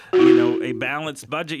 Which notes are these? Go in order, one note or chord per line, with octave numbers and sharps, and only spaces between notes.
F#4
E4
F#4